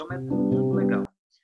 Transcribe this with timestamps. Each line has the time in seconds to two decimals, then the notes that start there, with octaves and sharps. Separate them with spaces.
0.09 C3
0.30 G3 B3 D4
0.51 C3
0.72 G3 B3 D4